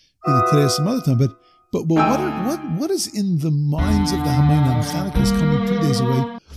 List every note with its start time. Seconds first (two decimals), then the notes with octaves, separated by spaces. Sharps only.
0.25 F4 F#4 B4 E5 D#6
1.96 D2 D#4 G5 G#5 E6
3.78 E2 D3
5.15 D#3 G3 A#3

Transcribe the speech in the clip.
either today or some other time. But but but what are what what is in the minds of the Hamaynam? Hanukkah is coming two days away,